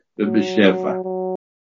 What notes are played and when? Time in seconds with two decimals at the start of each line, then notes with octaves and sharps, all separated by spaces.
0.19 F#3
1.04 F#3